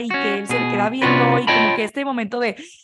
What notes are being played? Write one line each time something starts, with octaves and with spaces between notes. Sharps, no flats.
C#4 F#4
B2 G#4
C3 C#4 D4 F4 F#4 B4
F4 C#5 D#5 G5 A5 B5